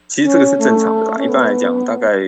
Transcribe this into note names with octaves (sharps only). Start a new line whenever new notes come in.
C#4
A3
C#4
B3